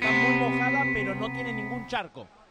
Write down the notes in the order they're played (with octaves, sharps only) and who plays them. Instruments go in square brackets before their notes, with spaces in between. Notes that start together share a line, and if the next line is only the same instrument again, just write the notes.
[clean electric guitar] C3 B3